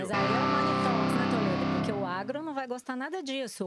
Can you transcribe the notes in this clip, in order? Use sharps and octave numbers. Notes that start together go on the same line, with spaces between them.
G2 C3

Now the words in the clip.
Mas aí é o money talks, né, Toledo? Porque o agro não vai gostar nada disso.